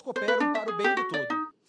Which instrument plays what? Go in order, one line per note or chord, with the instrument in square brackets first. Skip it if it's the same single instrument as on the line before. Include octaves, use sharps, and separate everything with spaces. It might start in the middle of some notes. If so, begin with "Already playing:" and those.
[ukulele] C5
B4
D4
E5
G#4
G4
F#4
D5
D#4